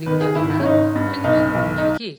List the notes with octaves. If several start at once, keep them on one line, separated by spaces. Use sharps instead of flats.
D#3 B4
G#4
G#1 E4
E4
C#4
G#1 D#4
G2
B1 D#4
B1
D#4